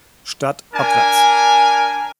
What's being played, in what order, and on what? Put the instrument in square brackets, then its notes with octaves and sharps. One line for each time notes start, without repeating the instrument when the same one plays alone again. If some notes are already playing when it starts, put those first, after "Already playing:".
[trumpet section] D4 A#4 G#5